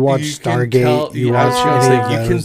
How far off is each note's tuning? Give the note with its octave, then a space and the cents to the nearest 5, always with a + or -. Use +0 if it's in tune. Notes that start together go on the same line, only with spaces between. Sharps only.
B3 +5